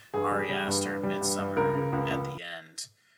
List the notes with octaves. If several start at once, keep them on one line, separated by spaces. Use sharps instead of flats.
G2 G#4
G3
G3
G2
G2
G3
G2
G2
C#2 A#4
C#3
C#2
C#2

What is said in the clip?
Ari Aster, Midsommar at the end,